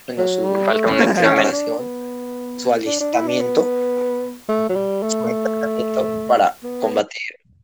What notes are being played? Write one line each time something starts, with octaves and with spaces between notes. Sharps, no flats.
F#3
G3
A3
C#4
C#4
D4
B3
D4
D4
E4
D4
B3
A3
F#3
G3
A3
B3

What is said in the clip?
Bueno, su Falta un examen. su alistamiento, Ajá, su entrenamiento para combatir